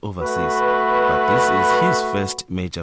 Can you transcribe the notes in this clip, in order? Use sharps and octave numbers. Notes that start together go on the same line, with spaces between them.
A3 F#4 B4